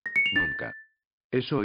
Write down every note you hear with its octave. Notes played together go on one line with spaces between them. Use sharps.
A#6
C#7
F7
A6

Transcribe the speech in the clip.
Nunca. Eso